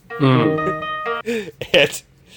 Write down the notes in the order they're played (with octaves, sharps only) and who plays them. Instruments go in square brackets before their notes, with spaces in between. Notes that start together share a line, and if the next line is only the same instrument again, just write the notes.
[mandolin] A#3
[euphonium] D#3 [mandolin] D#5
[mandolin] D#5
D#5
A#3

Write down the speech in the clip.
Mm. and